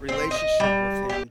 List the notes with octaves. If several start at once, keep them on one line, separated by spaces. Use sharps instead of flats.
C4
D#5
G3
G4